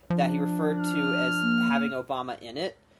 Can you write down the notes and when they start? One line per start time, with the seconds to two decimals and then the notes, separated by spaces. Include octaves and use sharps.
0.10 F3 D4
0.79 F6
1.42 A#3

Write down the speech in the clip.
that he referred to as having Obama in it,